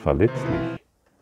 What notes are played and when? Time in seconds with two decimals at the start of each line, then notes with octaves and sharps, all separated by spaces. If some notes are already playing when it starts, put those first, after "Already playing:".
Already playing: A2 A3
0.27 C3 C4
0.35 B2 B3
0.43 E3 E4
0.52 F3 F4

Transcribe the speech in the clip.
verletzlich,